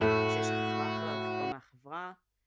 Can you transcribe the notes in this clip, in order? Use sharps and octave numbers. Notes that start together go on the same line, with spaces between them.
A2 A3 F#4